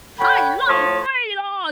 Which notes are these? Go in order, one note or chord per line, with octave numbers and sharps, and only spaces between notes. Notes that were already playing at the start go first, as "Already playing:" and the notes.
A4 C#5 F#5 G5 B5
A2 F3 C#5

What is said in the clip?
太浪费了！